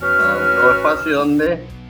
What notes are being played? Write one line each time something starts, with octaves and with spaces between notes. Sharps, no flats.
C#4 F#4 B4 F6